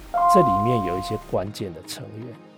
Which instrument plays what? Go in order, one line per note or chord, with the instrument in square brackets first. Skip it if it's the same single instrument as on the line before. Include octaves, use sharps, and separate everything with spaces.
[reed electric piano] F5 C6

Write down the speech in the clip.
这里面有一些关键的成员，